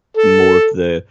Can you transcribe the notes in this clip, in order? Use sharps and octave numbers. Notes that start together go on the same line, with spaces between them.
A4